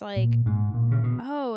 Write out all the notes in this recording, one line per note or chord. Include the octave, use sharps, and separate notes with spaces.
A#2
G#2
A#2
C#3
B2